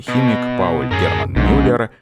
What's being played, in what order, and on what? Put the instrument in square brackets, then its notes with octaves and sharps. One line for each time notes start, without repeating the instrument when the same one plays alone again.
[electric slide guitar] B2
[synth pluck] F#2 A2 C#4 [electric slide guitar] G#4 A#4
[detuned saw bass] B1 [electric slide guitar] G#2 [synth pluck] D#3 D4